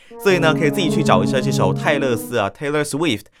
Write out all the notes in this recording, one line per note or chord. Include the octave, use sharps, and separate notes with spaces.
A#3
C#3
G#3
C#3
A3
C#3
G#3
C#3
A#3
D#3
B3